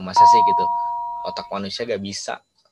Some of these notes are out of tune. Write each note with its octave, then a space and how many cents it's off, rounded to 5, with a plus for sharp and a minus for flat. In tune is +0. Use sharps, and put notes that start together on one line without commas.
F5 +0 A#5 +35